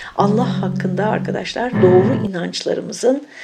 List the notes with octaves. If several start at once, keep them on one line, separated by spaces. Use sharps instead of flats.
C#3 F#3 G3
A2 C3 F3 G#3 A6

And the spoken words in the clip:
Allah hakkında arkadaşlar doğru inançlarımızın,